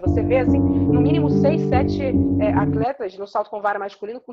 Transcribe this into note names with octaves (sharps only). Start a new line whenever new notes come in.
G1
F#2
D3
G3
G1
F#2
D3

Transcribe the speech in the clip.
Você vê assim, no mínimo seis, sete é, atletas no salto com vara masculino com